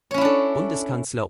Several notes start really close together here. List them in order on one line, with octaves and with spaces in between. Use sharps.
C#5 C#4 E4 D4 A4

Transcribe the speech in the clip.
Bundeskanzler